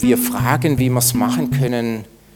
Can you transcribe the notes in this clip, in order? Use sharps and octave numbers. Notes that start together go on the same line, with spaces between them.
B3
B2
B2
B3
C#3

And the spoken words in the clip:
Wir fragen, wie wir es machen können.